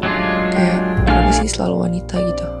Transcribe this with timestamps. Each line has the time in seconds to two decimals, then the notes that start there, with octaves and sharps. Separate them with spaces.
0.03 F#3 G#3 D4 F4
1.08 A3 D4 F5 G#5 F6